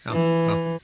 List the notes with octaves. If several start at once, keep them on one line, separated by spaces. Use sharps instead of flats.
E3